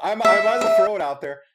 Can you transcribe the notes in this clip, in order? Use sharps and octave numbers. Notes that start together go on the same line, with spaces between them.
E5
E5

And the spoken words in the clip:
I'm, I might as well throw it out there.